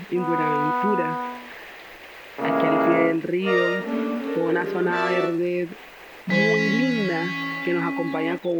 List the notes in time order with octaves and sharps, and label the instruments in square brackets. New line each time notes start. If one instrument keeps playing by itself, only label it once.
[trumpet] B3
[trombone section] A2 C#3 E3 F3 G#3 A#3
[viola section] A#4 D5 D#5 F5 A#5
G3 A3 A#3 C#4 D4
C#4 D4 A4 A#4
F3 G#3 G4
C4 F#4 A#4 D5 E5 A5
[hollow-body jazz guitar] E3 C5 [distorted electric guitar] C#4 [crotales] B6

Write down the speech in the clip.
en Buenaventura, aquí al pie del río, con una zona verde muy linda que nos acompaña con,